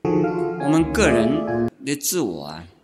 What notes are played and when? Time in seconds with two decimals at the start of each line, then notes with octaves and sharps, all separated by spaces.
0.05 D3 D#3 F3 F#4 G#4 A4
0.24 F4 F5
0.60 C#4 G#5
0.79 D2 D#3
1.02 A3 F4 G#4 D5 E5
1.47 A#2 F4 G#5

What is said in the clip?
我们个人的自我啊。